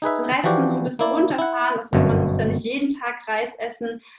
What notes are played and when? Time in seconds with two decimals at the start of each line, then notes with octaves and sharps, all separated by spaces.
0.02 D#4 G#4 B4 E5
0.44 E3 F3 E4 F#4 G4 D5
0.99 A#3 E4 D5
1.38 E4 F#5
1.93 G1 F#2 B2 A3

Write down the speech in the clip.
den Reiskonsum ein bisschen runterfahren, das, man muss ja nicht jeden Tag Reis essen,